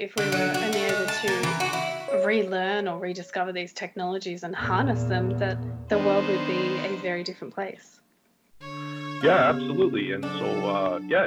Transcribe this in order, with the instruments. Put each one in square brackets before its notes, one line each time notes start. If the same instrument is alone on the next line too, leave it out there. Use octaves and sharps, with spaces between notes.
[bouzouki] D3
F#3
F#4
A3
G#3
A5
A#3
E3
F#4
E4
[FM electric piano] C#5
[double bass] E2 A#2
[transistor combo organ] D#3 B3 [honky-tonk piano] D4 [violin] C5
[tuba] D3 [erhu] C#5
[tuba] C#3 [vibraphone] B3 C#4 G4 [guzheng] F4
[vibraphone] F#3 [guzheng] D4 [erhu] A4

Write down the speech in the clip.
if we were only able to relearn or rediscover these technologies and harness them, that the world would be a very different place. Yeah, absolutely. And so, uh, yeah,